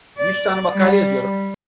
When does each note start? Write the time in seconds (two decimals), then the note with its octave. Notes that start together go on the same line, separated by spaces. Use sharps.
0.19 D5
0.73 G3